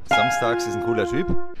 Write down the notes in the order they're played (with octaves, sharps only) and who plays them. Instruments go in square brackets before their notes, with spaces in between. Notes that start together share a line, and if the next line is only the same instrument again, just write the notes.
[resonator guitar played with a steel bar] F5 G#5
[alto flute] F4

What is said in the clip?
Samstags ist ein cooler Typ.